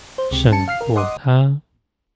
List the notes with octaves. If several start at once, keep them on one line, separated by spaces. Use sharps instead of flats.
C5
C#2 C3
C#4 A5 C#7
F5 F6 C7
A#4
D#5 F#5 C6 D6 D#6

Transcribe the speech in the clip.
胜过它，